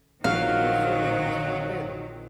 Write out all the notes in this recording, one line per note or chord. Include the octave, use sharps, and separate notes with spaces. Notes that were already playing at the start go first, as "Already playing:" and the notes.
A#1 D#3 F#3 C4 F5